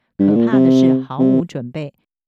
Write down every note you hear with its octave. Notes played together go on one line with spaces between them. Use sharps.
G2
G#2
A#2
C3
C3